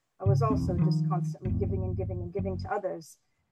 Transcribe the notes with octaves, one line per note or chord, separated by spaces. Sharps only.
G#2 C#3
F#1 B1 E2 C4
D#3 F3
G#1 E2
F#1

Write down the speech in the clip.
i was also just constantly giving and giving and giving to others.